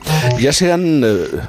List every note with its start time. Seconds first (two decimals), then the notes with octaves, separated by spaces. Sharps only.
0.08 D#3
0.22 B2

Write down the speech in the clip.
Ya sean, eh,